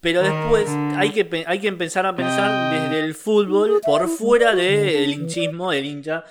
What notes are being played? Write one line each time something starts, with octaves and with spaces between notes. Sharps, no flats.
D#3 A#4
D3
C3 D#5 G5
D#4
G#4
E5
E4
G#3
D5
F#4
D3
D4
E3
D5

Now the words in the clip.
Pero después hay que, hay que empezar a pensar desde el fútbol por fuera del hinchismo del hincha.